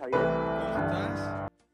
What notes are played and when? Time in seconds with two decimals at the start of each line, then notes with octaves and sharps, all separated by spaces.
0.13 C2 C3 E3 A3 B4
0.74 A1 G2 D3